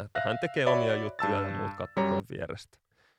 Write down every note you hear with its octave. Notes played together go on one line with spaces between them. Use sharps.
E5 F5 F#6 A#6
F#4 C#5 D5 E5 B5
G2 A5 E6 A6
F#2 G3 C#5 A#5